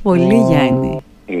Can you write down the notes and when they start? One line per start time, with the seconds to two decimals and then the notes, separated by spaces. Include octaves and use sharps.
0.14 C3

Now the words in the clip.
πολύ, Γιάννη.